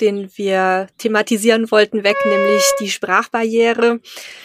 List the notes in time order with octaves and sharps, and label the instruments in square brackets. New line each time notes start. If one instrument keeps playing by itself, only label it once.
[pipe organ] C#5